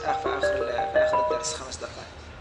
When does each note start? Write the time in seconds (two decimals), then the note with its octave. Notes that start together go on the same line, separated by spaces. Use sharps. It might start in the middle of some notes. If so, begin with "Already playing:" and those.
Already playing: A#4
0.08 G5
0.26 G4
0.43 D5
0.61 A#4
0.78 G5
0.96 D#5
1.13 B5
1.31 A#4